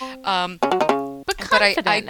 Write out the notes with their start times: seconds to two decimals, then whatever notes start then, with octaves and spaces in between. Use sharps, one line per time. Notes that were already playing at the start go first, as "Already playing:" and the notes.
Already playing: C4
0.63 C#3 C#4
0.71 F#3 F#4
0.81 D#3 D#4
0.89 C#3 C#4